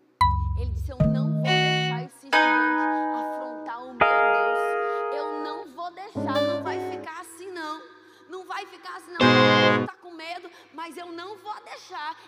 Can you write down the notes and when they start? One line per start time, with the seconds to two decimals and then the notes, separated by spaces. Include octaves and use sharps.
0.21 C#2 F#2 B5
1.00 D#3 A3 D#5
1.45 F#4
2.33 D#4 B4 G#5
4.01 G#4 A#4 D#5 F5
6.15 G#2 C#4 D4
6.35 D5
6.66 F#4
9.21 G#2 B2 G#3 C5 G#5 G6